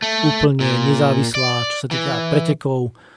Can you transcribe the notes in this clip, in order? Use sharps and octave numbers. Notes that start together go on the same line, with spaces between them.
A3
A#2
D5
E3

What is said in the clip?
úplne nezávislá, čo sa týka pretekov,